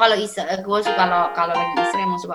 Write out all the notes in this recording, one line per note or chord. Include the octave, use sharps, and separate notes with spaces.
F4 G#4 A#4 G5
G5 A#5 C6
F4 G4 A#4 A5
B5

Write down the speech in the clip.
kalau isa, gue suka kalau kalau lagi iseng emang suka